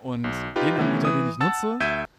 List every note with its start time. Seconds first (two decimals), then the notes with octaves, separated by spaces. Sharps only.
0.24 B1
0.56 D#4 F4 G4 B4
0.78 C3 E3 A3 B3 C#4
1.05 E3 D#6
1.40 F#5 A5 E6 A6
1.80 D2 E5 G6 G#6 D#7